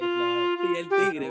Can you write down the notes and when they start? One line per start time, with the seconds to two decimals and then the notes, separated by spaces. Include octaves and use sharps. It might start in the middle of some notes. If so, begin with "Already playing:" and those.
Already playing: F4
0.58 F4
0.90 G4